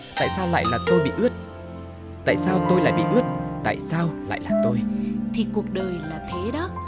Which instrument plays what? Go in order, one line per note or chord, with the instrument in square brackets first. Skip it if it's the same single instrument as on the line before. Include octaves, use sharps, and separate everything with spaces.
[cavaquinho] G5 A#5
D#6
A#4
[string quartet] D#3 F3 [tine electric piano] D4
[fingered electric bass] G#3 [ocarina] E5
[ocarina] A#3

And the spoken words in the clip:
Tại sao lại là tôi bị ướt? Tại sao tôi lại bị ướt? Tại sao lại là tôi? Thì cuộc đời là thế đó,